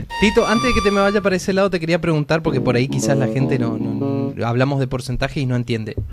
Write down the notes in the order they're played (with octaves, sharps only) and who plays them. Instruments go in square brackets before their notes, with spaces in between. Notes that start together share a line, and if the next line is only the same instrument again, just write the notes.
[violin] A#5
D6
[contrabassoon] G#1
C#2
A2
D#2
B1
C#2
C#3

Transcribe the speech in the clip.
Tito, antes de que te me vaya para ese lado, te quería preguntar, porque por ahí quizás la gente no, no- hablamos de porcentaje y no entiende.